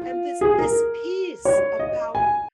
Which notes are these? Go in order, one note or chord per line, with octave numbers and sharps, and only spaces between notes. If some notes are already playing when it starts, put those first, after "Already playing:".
Already playing: F4
G#4
A#4
C#5
D#5
G#5